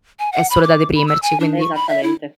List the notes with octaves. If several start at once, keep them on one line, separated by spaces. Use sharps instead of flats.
G#5
F#5
B5
D6
B5
E6
G#5
D4
C#6
B5
E5
E4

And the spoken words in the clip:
è solo da deprimerci, quindi esattamente.